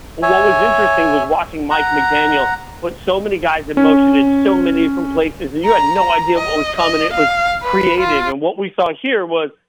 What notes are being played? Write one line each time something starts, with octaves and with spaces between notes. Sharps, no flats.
C#5 E5 G#5
F#5 A#5
C#4
A#5
A#5
D#5
D#5
F5
B4
F4